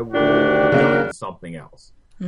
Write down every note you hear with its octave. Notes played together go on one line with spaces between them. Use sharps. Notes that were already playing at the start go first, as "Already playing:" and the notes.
D2 D#3 D4 F#4 G4
C#3 A#3 A#4